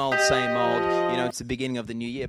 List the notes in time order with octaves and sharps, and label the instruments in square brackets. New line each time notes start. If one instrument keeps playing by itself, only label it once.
[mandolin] G4 [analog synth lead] D#5
[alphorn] F3